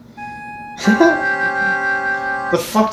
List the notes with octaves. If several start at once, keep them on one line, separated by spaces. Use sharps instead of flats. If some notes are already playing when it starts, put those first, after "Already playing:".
G#5
C#4 G4 C5